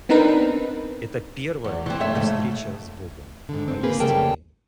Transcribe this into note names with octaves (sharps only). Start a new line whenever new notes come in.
B3 C4 D4 D#4 A#4 B4
E2
E3 C4
A3 C#5 E5
G#2 C#3 A3
G#2 D3
C4
A#3 G#4 B4
C#3 G3 A3 A#4 G5 A5